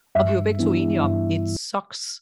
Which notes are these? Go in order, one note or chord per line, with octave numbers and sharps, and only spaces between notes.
G2 E5
E3 B3 D4
G2